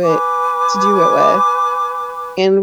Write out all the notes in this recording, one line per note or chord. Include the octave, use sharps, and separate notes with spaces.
B4 G#5 D6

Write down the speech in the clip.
it to do it with. And